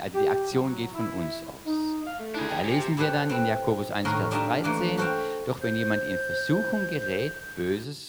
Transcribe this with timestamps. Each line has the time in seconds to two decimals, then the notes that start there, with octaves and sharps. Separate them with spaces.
0.14 G4
0.52 F#3
0.93 E4
1.66 D#4
2.06 F5
2.19 A3
2.34 D4 E4 G#4
2.48 G5 G#5
2.64 C3
2.77 G4
2.97 E4 G4 A4 B4 C5
3.29 C4 B4
4.05 A2 D#3 D#4 F#4 A#4 C6
4.31 G3 D4 D#4 F4 A#4 E5
4.64 E3 A3 A#3 D4
4.97 F#4 A4 C5 F5 G5
5.61 C5 G6